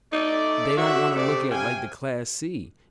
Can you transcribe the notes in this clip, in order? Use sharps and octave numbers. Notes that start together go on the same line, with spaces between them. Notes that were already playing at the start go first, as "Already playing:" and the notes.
A3 D#4 D5
D3 F#4 C#5 E5
C3 A3 G#4 D5
F5 G5 G#5